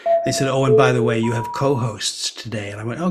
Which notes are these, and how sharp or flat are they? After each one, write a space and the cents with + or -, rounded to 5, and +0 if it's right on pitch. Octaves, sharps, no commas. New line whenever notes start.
E5 +35
A4 -15
B5 -45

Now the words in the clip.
They said, oh, and by the way, you have co-hosts today, and I went, oh,